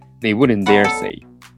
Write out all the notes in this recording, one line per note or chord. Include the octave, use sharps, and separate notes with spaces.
B2 F#3 B3 F#5
A4